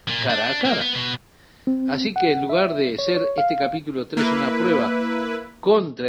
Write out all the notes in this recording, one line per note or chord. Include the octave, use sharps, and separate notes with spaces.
A#2
D4
A#3
B3
B2
C4
F#5
E5
C#5
C#5
F5
A#3 E4 B4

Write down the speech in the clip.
cara a cara. Así que en lugar de ser este capítulo 3 una prueba contra